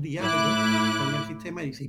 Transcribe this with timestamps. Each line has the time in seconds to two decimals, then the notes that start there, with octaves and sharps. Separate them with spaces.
0.20 A2 E4 D6 F#6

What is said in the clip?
diálogo con el sistema y decir,